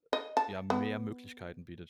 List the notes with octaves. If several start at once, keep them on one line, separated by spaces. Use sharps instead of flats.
D#5
A5
B3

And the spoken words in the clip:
ja mehr Möglichkeiten bietet.